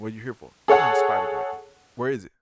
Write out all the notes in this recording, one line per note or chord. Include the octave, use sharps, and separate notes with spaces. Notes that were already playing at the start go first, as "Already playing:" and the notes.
G#4 A4 C#5 F#5 A5